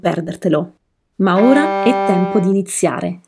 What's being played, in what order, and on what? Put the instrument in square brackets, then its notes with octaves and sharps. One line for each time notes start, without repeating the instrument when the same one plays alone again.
[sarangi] G3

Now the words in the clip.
perdertelo. Ma ora è tempo di iniziare.